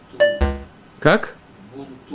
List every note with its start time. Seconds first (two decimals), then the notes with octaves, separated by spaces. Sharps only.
0.20 D5
0.41 C#2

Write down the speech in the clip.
Как?